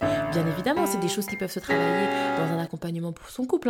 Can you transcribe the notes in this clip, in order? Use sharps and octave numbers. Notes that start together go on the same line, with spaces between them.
A1 D3 E5
G3
C7
B2 G3 C#4 G#4 A#6 B6